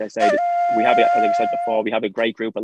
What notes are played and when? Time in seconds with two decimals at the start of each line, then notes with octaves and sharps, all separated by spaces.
0.20 F5
0.29 D5
0.38 F5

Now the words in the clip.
I say that we have, like I said before, we have a great group of